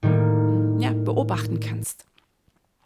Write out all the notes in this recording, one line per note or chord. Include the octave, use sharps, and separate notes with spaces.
A2 D#3 G3 A#3